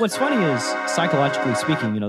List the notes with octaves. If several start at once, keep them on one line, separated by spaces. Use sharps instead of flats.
G#3 C#4 D#4 F#4 C5 F#5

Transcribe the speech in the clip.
what's funny is psychologically speaking, you know,